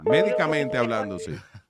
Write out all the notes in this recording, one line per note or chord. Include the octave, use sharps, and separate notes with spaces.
A4 D#5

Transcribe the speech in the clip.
Médicamente hablando, sí.